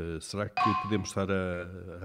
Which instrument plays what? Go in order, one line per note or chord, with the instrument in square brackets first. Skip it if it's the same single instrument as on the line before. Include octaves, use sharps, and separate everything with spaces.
[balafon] F#5
C#6
C6